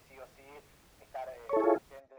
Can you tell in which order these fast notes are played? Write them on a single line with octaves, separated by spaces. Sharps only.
C#5 A4 E4 G#4 F4